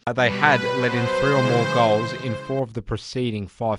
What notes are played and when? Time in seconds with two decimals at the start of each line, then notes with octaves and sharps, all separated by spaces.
0.15 B2 G3 B4
0.72 B2 F#3 C5
1.28 C#3 E3 G#3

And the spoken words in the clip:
Uh, they had let in three or more goals in four of the preceding five